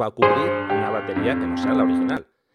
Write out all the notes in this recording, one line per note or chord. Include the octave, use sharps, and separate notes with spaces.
G2 G#4 C5
G4
F2
C4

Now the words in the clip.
va a cubrir una batería que no sea la original.